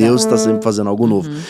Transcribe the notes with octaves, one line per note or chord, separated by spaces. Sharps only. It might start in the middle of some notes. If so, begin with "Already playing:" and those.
A3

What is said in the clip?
Uhum. Deus está sempre fazendo algo novo.